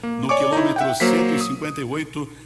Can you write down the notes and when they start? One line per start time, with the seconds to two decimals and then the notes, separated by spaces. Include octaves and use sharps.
0.03 A#3
0.29 C#5 D5 G#5 C#6 D6
0.52 D#4 E4
0.76 E5 F#5 G5
1.00 F#3 A#3 C5 B6
1.41 D#6